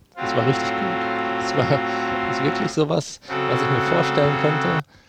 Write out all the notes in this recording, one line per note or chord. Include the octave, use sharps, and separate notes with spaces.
A2 F#3 C4 F4
C#3 F#3 C4 F#4 A4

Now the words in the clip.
das war richtig gut. Es war ist wirklich sowas, was ich mir vorstellen könnte.